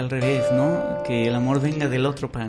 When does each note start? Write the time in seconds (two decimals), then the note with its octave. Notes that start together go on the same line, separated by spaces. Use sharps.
0.21 F3 C4 D4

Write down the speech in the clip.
al revés, ¿no? Que el amor venga del otro para